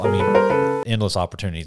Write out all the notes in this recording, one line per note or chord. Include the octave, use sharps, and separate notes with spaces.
B2 G#4 A#4
A4 B4
G3
A#4 C5
C#3 A4 B4